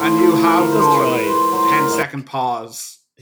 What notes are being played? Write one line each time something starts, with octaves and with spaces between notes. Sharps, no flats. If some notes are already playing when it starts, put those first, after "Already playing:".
Already playing: A2 F3
A4
A#4
B4
G#2 E3 C5
B4
C5
A2 F#3 C5
A#4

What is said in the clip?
and you have does none. try. 10 like- second pause.